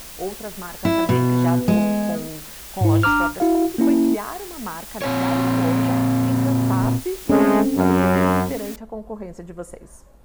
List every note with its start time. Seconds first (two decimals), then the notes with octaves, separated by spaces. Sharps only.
0.85 E4
1.09 B2
1.68 G#3
2.81 G#2 E4
3.03 G1 D4 A#5 D6 F6
3.40 E4 F#4 F5
3.78 A#3 C#4 E4
5.02 A#2 C4 C#5
7.30 G#3 A3 C4 C#4 A4
7.77 F#2